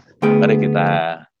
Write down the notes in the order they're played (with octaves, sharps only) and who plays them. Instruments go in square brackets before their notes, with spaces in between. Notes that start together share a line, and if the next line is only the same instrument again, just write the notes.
[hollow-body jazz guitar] D2 A3 B3 G#4 G5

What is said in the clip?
mari kita